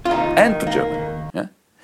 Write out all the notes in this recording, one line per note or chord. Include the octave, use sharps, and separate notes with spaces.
F4
D#2 D#4
D#3
A#3
D#2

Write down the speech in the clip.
and to Germany. Yeah?